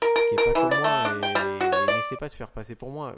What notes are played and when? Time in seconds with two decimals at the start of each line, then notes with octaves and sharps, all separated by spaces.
0.02 A#4
0.16 A#4
0.38 A#4
0.55 E3
0.71 D5
0.84 A3
1.05 D4
1.23 G5
1.35 G3
1.61 F#4
1.72 C#5
1.88 D5